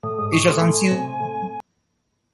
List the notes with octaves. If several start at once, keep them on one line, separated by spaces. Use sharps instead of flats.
A2 D#6
G#2 D#6
D#6
G#2 C#6
A2 C6
A2 G#5
C3
A2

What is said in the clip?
Ellos han sido...